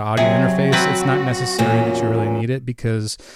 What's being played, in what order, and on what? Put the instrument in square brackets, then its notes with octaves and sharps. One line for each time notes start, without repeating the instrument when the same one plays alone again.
[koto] C3 G#4 [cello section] F#3
[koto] F#3 C4 B4 [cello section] F#4
[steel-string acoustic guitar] E2 A#2 C#4